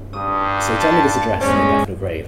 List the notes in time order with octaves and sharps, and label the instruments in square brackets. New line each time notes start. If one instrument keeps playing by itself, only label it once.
[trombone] G2 [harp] D#6
[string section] A5
[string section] E2 A2 G#3 [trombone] C#4 [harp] C5 D5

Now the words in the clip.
so he told me this address near Bethnal Green.